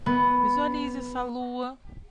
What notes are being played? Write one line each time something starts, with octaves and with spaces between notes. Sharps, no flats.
B3